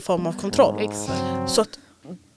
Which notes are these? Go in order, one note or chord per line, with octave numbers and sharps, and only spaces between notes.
G3 B3
G#2
G2 C#3 F3 F#3 C4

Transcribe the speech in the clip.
en form av kontroll. Exakt. Så att